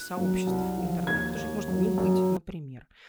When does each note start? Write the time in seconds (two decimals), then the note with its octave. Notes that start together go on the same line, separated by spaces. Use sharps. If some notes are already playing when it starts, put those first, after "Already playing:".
Already playing: F#6
0.17 F#2
0.47 C2
0.78 F3
1.07 D#2 G#6
1.37 D#2
1.68 F#2
1.98 F#2